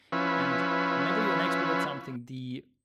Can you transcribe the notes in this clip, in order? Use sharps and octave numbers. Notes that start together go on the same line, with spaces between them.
F3 C#4 E4 B4